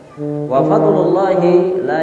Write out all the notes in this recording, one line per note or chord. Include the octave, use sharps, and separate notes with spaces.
D3
D#3
F3